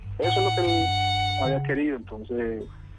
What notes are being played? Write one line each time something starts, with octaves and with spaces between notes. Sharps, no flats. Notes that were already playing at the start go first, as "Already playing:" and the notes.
A2 F#5
G#2 F#5
G2
F#2
G2
D3
C#3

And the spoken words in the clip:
eso es lo que él había querido, entonces